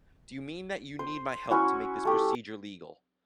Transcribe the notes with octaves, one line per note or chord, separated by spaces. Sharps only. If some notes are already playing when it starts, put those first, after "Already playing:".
C5
C#4 E4 F#4 G#5
A3 G4